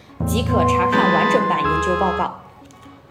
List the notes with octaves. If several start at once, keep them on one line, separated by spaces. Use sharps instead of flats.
E2 A2 C4
B3 C6
E3 F#3 G#3 B4 A5 G6
D#2 G#4 E6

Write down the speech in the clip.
即可查看完整版研究报告。